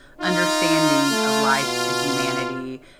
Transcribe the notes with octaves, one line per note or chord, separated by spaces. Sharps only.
D#4 F4
A3
B2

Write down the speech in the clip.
understanding of life and humanity